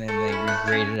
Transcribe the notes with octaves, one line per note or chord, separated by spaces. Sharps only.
A3
C#4 E4
A3 F#6
E4
C#4